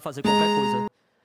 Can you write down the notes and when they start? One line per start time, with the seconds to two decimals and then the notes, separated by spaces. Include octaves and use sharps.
0.24 G#3 A#5